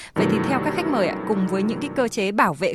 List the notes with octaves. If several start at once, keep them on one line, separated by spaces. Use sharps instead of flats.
G2 C3 D#3 E3 F#3 A3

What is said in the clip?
Vậy thì theo các khách mời ạ, cùng với những cái cơ chế bảo vệ